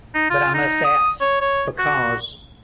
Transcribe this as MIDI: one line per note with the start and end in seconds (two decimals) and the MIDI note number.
0.15 0.30 63
0.30 0.54 65
0.54 0.85 63
0.85 1.10 87
1.21 1.39 73
1.41 1.64 73
1.79 2.16 66